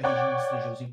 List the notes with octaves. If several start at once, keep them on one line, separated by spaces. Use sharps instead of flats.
C#5 D5 F#5 G5 C#6 D6